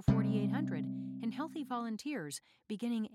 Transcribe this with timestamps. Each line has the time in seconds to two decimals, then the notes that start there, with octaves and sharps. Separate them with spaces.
0.08 C3 G3 G#3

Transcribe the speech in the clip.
4800 in healthy volunteers beginning